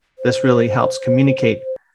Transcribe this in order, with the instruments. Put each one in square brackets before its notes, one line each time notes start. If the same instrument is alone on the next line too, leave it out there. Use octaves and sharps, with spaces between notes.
[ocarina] C5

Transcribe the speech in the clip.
this really helps communicate